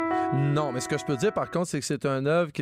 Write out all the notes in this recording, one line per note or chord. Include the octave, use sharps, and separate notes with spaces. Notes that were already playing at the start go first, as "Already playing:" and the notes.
Already playing: E4
F#4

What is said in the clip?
Non, mais ce que je peux dire par contre, c'est que c'est une œuvre qui